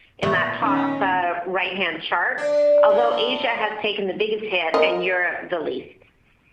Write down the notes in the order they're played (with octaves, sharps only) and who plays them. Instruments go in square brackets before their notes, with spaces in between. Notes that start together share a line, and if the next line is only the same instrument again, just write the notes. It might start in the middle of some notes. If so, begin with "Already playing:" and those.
[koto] A#2 A3 B3
[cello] D#3 C#4
[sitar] D4
A2
[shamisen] A#4 D#5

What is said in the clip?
in that top uh, right-hand chart, although Asia has taken the biggest hit and Europe the least.